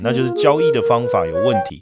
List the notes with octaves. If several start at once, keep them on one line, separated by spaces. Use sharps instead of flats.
A#3
F4
G#4
A#4
A#4
B4
C#5
G5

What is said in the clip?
那就是交易的方法有问题。